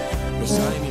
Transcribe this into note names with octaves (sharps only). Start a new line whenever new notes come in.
C#3 G#3 C#4